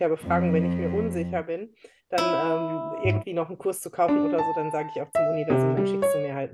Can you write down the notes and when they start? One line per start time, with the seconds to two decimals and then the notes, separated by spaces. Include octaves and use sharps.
0.23 F2
2.18 E4
3.05 G#2
4.08 D4
4.38 A5
5.15 E5
5.50 C3
5.77 G3
6.02 C#5